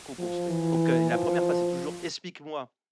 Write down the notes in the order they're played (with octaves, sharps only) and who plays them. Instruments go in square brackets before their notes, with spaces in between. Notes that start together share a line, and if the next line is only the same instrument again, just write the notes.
[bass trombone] F3
E3
F3